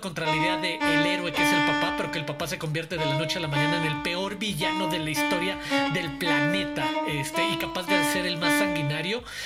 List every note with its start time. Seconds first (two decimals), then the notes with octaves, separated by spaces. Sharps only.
0.25 D#4
0.80 D4
1.34 D4
2.98 D#4
3.52 D4
4.61 D#4
5.15 D4
5.70 C#4
6.25 D4
6.79 D#4
7.34 E4
7.88 D4
8.43 D4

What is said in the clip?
contra la idea de el héroe que es el papá pero que el papá se convierte de la noche a la mañana en el peor villano de la historia del planeta este y capaz de ser el más sanguinario.